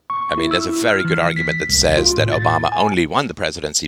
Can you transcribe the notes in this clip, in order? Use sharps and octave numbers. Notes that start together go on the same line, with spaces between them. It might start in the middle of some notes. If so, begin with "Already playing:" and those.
C#6
E4
E6
E4
F6
E3
B6
C2
F4
A2
A6
G#5